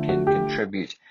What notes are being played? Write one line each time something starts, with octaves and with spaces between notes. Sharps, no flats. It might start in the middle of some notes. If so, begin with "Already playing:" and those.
Already playing: D3 F3 A3
F#4
G4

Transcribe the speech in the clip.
can contribute